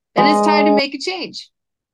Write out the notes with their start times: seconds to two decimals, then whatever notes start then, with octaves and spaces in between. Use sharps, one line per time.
0.17 G#3 D#5